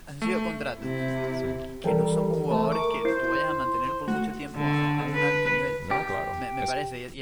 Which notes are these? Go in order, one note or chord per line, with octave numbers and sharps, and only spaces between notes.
A3
C3 E4
E3 G3 A4 A#4
A3
A#4 C#6 D6
E4 C5
A3 F#4
D3
B4
G4